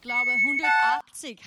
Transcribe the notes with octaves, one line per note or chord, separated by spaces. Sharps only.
C#7
F#5 A5